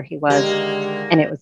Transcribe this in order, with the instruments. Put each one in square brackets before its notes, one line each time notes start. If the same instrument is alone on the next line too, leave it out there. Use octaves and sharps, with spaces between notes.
[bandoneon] D3 D#3 G#3 [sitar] A#3 [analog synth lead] G4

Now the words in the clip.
he was. And it was